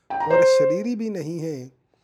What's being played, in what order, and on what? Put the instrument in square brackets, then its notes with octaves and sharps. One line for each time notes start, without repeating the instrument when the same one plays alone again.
[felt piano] G5
A#5
C5